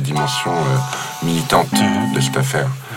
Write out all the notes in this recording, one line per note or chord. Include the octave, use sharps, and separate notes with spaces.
F#5 A5 B5 C#6 D#6 F#6
G#3 C4 G5 A5 A#6 F#7